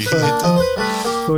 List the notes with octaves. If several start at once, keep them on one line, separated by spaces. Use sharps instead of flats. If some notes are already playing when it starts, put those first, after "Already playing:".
B4
A#3 D4
F3 D#5
B4 C5
G3 A3 B4
A#3 G4